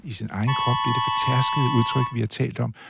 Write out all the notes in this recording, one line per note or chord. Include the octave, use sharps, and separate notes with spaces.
A5 B5 C#6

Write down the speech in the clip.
i sin egen krop. Det er det fortærskede udtryk, vi har talt om,